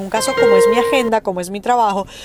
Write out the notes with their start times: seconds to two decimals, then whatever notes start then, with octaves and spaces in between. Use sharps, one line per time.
0.16 C5
0.27 C6
0.37 A#4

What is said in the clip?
un caso como es mi agenda, como es mi trabajo,